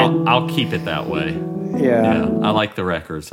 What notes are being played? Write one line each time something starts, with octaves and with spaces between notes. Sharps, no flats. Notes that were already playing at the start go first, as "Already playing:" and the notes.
Already playing: D3 E3
E3
F#3
E3
F#3
G3
B3
A3
B3
A3
F#3
E3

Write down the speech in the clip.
I'll, I'll keep it that way. Yeah. Yeah, I like the records.